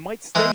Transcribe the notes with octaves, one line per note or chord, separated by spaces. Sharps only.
E3 G#3 D#4